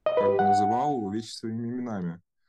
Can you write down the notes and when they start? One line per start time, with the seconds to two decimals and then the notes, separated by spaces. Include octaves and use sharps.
0.06 D#5
0.17 B4
0.28 G4
0.39 F#5